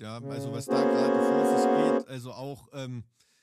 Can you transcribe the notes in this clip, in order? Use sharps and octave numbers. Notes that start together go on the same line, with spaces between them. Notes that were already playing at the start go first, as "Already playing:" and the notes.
C#3
A#3 B3 C#4 F#4 G#4 C5